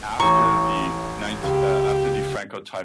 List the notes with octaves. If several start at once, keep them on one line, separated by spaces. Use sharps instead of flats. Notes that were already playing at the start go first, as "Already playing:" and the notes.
A1 A2 A#5 C#6
C#2 G4